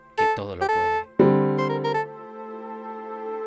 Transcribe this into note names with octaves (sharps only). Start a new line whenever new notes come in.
A4
G4
A4
D3 G3 C4
C5
A#4
A#4
A4